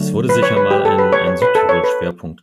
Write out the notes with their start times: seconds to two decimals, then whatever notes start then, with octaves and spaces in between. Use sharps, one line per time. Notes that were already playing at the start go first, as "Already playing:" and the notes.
Already playing: D3 F#3 A3
0.29 B4
0.43 C#5
0.57 B4
0.71 G4
0.85 A4
0.99 B4
1.13 C#5
1.27 C#5
1.42 B4
1.55 A4
1.69 C#5
1.84 B4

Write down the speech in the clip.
es wurde sicher mal ein, ein Südtirol-Schwerpunkt